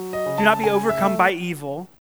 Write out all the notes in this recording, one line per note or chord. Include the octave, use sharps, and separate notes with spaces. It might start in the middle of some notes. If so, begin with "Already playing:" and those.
Already playing: F#3
D#5
C#3
A5
C#3 G#5
E5
A3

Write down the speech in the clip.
do not be overcome by evil,